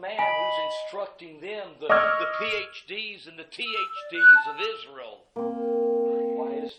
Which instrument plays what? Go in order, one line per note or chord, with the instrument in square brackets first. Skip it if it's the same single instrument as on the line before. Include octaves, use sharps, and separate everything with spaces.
[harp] D#5 [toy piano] G#5 [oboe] B5
[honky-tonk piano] D#5 C#6 D6 E6 F6 G#6
[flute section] E6
D5
F#6
A5
E6
[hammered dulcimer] A#3 C4